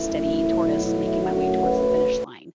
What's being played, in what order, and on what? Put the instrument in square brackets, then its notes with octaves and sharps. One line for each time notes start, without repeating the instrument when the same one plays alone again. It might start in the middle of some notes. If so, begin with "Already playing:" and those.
Already playing: [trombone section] F#2 E3 A3 E4
B2 F#3 A3
E4
F#2 F#3 A3 F#4
B4